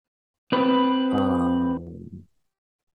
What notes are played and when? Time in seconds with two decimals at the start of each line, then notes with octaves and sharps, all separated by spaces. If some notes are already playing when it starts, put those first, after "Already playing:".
0.52 C4 B4